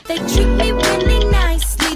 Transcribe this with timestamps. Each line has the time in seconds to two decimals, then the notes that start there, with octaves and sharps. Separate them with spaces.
0.16 C2 A#2 G3 A#3 C#4 B4
0.77 C3 F3 A#3 D#4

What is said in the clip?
They treat me really nicely.